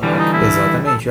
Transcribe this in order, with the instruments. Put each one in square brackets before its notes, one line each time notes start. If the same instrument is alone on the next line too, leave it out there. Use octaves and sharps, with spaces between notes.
[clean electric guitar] D3 E3 G3
[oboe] D#4
E4
A4